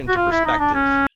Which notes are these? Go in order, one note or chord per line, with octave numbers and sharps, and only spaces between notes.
F#4
F4
E4
D#4
D4
C#4